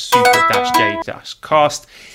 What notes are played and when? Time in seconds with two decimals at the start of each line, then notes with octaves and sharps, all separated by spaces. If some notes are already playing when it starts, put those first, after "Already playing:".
0.12 B3 B4
0.25 F#5
0.33 E4 E5
0.53 B3
0.74 E4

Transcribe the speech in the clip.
super dash j dash cast.